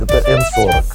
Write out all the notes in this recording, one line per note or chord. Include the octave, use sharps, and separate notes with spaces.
D5
D5
E5
F#5
G5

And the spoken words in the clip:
Это М-40.